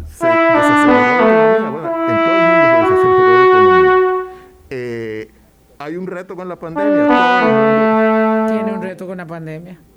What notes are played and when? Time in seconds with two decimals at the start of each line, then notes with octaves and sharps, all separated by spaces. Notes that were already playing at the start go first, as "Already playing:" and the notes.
0.22 E4
0.54 D4
0.87 B3
1.20 A3
1.86 E4
2.83 F#4
6.76 D4
7.09 B3
7.42 A3